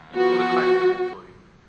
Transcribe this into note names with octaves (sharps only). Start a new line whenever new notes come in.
F3 B3 F#4